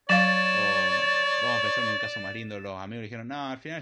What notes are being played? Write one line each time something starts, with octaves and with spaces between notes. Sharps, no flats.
F#3 C#5 D5 F5 A6 E7